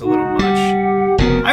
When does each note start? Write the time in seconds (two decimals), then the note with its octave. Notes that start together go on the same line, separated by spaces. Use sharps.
0.02 D#4 F#4
0.39 G3 G4 F#5
1.18 F1 C#3 B3 F#4 A#4